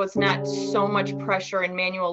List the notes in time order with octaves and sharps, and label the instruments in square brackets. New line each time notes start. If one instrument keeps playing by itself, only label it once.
[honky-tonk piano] C#3 G3 G#4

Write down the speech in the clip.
it's not so much pressure and manual